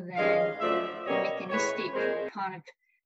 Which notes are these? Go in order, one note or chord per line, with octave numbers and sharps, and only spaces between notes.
G2 D#3 G#3 C#4 D#5 F5
F#2 D3 F3 A3 D5 E5
B2 G3 A#3 C#4 C#5 D#5
A2 E3 G#3 B4 C#5
A#2 F3 G#3 C4 A#4 C5